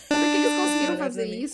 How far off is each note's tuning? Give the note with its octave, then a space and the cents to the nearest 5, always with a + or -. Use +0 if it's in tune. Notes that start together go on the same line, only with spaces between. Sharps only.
D4 +10